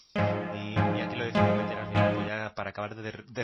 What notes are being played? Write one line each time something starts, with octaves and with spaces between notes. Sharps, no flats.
G#2 F3 G#3
G#2 F3 G#3
G#2 F3 G#3
G#2 F3 G#3